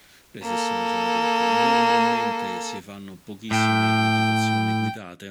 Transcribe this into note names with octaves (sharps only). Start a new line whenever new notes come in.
A#3 A4
A2 G5